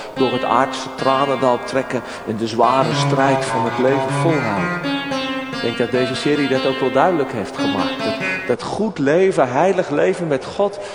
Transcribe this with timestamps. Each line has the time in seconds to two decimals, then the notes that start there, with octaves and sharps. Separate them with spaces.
0.16 C4
0.99 A#3
2.63 A3
2.81 D#3
2.91 C#3
3.19 C3
3.46 A2
3.66 A#2
3.87 C3
4.08 C#3
4.28 D#3
4.56 F3
4.84 C#4
5.11 C4
5.53 A#3
5.94 A3
6.14 A#3
6.35 A#3
6.55 C4
7.58 C#4
7.78 C4
7.99 A3
8.20 F#3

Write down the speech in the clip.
door het aardse tranendal trekken en de zware strijd van het leven volhouden. Ik denk dat deze serie dat ook wel duidelijk heeft gemaakt. Dat, dat goed leven, heilig leven met God,